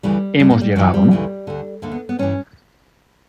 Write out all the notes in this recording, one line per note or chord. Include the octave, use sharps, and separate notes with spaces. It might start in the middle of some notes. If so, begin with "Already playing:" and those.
D2 C#3 E3 G3
D2 D3 G3
A#3
G3
F#2 E3 F#3
G3
D2 C#3 E3
D2 D3
D2 D3 A#3
B3
B3
G2 E3 C#4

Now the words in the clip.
hemos llegado, ¿no?